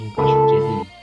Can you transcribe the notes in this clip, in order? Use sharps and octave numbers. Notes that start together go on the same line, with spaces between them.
C#2 A4 A#4 B5